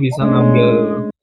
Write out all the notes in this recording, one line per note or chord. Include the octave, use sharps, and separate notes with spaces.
G#3 A3 C#4 D4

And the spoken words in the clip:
bisa ngambil